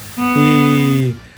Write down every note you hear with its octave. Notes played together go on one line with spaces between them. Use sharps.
B3